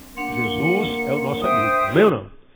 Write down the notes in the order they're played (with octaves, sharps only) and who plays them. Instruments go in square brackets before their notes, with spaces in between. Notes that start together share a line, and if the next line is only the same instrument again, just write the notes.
[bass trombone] A#3 [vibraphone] D4 F#5 C6 [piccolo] C#7
[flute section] C5 E5 G5 [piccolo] D#6